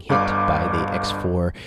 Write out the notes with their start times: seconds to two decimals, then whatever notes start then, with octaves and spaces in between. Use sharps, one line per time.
0.09 G1 G2 F5 D6